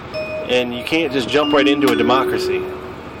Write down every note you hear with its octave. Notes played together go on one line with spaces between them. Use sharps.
D#5
D4
F#4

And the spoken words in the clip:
and you can't just jump right into a democracy.